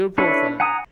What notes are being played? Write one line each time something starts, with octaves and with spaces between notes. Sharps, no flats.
D4 E4 A4 B4 C#5
F#5 G#5 A#5 D#6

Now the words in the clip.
رو پر کنه.